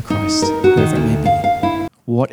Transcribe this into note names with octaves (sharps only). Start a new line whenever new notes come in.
D#4
A#4
F#4
D#3
D2
F5
F5
E4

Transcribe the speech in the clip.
Christ, whoever it may be. What